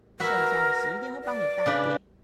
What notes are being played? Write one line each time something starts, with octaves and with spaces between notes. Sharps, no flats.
F#4 A#4 B4 E5
D5
C#3 D4 B4